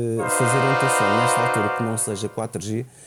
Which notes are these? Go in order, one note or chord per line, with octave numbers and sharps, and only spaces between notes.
D#4 F#4 B4 C5 D5 F5